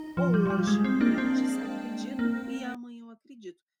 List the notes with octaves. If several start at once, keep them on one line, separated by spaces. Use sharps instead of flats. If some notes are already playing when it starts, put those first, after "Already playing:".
Already playing: D#4
F3
G3
F3
G3
G#3
C4
A#3 D4
C4
A#3